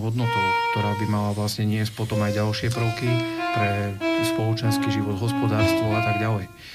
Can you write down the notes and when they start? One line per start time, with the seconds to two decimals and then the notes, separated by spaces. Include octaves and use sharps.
0.23 A#4
2.12 C5
2.74 F4
3.06 E4
3.38 F4
4.01 E4
4.64 C#4
5.27 C#4
5.59 E4
5.90 F4